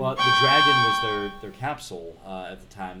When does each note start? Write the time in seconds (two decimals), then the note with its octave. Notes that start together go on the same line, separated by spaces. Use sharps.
0.17 G5 C#6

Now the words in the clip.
Well, the Dragon was their their capsule uh, at the time.